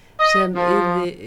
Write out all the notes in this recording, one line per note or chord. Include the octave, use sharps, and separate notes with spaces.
D#5
F3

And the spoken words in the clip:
sem yrði